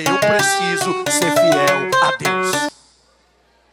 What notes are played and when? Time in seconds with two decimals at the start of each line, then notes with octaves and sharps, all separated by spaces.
0.06 C#4
0.22 G#3
0.39 G4
0.81 F#4
1.06 D4
1.22 D4
1.36 E5
1.52 F#4
1.67 F#3
1.92 C5
2.25 F#3
2.53 D4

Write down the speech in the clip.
eu preciso ser fiel a Deus.